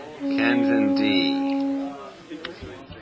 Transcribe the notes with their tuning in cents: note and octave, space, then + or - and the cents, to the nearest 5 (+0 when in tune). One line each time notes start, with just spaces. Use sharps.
C#4 -10